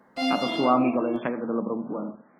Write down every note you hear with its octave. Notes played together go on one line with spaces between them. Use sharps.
C4 F5
D4
E4
D4
E4
F4
E4